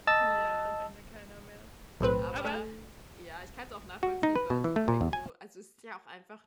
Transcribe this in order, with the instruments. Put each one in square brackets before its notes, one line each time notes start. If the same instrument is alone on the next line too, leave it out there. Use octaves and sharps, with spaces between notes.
[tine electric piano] D#5 A5 E6 A6
[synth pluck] B1 A2 C4 B4
A3
[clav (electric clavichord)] F#4
D#4
B4
B2
E3
A3
A#2
E2
G#5